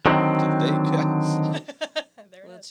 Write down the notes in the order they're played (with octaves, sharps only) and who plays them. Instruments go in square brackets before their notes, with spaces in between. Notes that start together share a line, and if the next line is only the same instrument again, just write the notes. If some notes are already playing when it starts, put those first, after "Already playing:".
[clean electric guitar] D3 D#3 F#3 C4